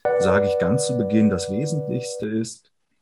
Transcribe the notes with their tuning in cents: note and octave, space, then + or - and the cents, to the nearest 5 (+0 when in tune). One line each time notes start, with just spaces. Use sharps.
B4 -10 D5 +5 F#5 +0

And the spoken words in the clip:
sage ich ganz zu Beginn, das Wesentlichste ist,